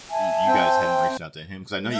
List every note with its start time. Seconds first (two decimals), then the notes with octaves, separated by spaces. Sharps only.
0.11 E5 G#5 A5
0.47 C4 G5